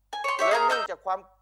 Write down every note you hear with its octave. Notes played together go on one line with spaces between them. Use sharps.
G#5
C#5 C6
G4 C#5 E5
G#4 A#4 A#5
D#5 E6 G6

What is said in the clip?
และเนื่องจากความ